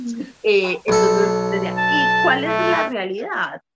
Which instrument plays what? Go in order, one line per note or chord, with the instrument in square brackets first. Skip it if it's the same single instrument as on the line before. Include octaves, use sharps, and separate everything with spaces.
[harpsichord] B1 A4
[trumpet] A5
A3